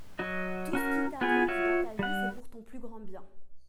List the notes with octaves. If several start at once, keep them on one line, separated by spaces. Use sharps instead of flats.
F#3 F#4 D#5
C#4 F#4 A#4
B3 F4 G#4 F#5 G#5
F4 F#4 C#5 E5
G3 F#5